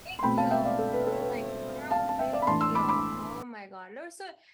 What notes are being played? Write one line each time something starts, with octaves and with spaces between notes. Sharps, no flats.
C6
B2 A3 C4 G5 B5
F5 A5
E5 G5
D5 F5
A4
B4
A4
B4
F5 A5
A5
E5 G5
D5 F5
B5
A2 E3 A3 D4 A5 C6
C6 E6
B5 D6
B5 D6